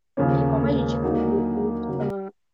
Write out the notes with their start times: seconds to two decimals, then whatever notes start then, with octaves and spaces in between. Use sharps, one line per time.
0.17 D#2 C#3 F3 A#3 C#4
1.03 D3 F#3 A#3 D#4
1.89 C#3 F#3 A#3